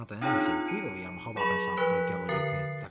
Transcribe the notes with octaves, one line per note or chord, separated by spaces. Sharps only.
C4 D4 D#4 F4 G#4 C#5
F4
A5 C#7 D#7
F#3 G#4 B5 C#6 F7
F3 B4 F#6 B6
D3 A#4 A6 C7